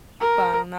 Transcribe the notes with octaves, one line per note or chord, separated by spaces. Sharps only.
A#4